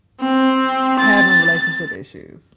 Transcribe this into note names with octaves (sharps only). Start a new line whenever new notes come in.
C4
A6